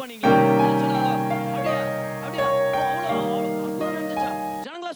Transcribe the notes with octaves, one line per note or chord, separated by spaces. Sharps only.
C3 D#3 G3 A#3 C#4 G5
G#5
G5
F5
C#5
D#5
C#5
G5
D#3 G3 A#3 D#4 F5
D#5
G#5